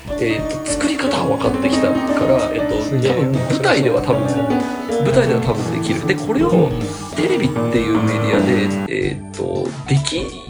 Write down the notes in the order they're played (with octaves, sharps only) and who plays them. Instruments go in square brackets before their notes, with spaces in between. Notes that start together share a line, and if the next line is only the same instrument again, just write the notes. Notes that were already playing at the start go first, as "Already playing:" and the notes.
[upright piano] D4
D#4
D4
C#4
B3
C4
C#4
D#4
D#4
D4
D#4
D4
D#4
D4
C#4
D4
C#4
B3
A#3
A3
E3
D3
D#3
D#3
A#2
A2
G2